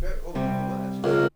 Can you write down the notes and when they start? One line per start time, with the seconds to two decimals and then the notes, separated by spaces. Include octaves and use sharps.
0.35 C3 G3
1.04 C#2 A#4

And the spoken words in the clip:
oh, I forgot actually.